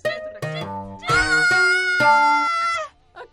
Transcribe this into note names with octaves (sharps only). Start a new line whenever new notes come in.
D#5
D#3
G2
D#3
F#4
D4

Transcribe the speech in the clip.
sería tu reacción? Ok,